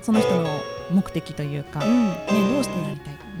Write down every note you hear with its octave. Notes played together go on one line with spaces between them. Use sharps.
A2 C3 A3 B3 C#4
C#5
C#4 D#4 D5 E5
C2 D4 D#4 G4 C5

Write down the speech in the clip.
その人の目的というか、うん。ね、どうしてなりたい、